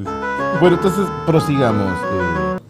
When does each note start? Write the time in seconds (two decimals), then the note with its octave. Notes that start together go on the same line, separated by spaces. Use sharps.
0.05 C#2 A4
0.22 B4
0.38 C#3 C#5
0.54 B4
0.65 B4
0.71 D#2 A4
1.03 D#2
1.36 F#2 G#4
1.53 G#4
1.69 B3 A4
1.86 B4
2.02 F#3 C#5
2.19 B4
2.35 F#3 C#5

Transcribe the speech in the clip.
dice. Bueno, entonces prosigamos, eh,